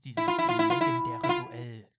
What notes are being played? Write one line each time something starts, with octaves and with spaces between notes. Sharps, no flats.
E4
F4
E4
F4
E4
F4
E4
E4
F4